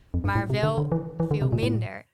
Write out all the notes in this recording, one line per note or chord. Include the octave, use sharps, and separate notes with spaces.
F2
G2
A2
C3
D3
D3
E3
E3
D3
C3
A#2
A2